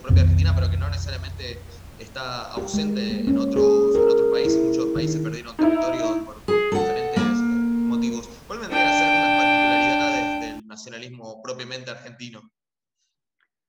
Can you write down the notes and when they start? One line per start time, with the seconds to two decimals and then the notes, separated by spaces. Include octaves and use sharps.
0.09 B1 F2 D#3 B3
2.57 G4
2.74 G#3
3.10 A#3
3.27 C#4
3.56 G#4
3.95 A#4
4.45 E4
4.96 D#3
5.59 D#4 E4
6.48 G#4
6.72 A4 F#5
7.16 A#3
8.70 D4 G5